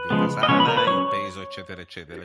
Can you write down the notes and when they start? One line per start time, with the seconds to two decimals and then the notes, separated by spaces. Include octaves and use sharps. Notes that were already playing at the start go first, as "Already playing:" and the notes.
Already playing: B4
0.10 C#3 F3 G#3 B3
0.43 D#5
0.49 C#3 F3 G#3 B3 C#4 C#5
0.60 B5
0.68 A#4 A#5
0.77 B4 B5
0.87 F#3 C#4 C#5 C#6